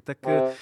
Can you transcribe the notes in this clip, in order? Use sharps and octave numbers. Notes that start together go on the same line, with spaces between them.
C3